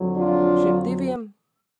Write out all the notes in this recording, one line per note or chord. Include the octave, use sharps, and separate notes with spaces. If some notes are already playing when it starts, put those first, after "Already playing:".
Already playing: F2 D3 F#3
D4 F4